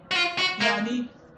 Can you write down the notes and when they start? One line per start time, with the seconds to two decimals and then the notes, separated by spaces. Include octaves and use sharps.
0.12 F#4
0.16 F4
0.39 F#4
0.62 A#3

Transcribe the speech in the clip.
یعنی